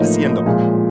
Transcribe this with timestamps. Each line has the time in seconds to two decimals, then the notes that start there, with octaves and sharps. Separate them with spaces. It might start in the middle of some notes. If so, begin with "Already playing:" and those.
Already playing: A1 A2 F3 A#3 D#4
0.46 A#2 F3 G#3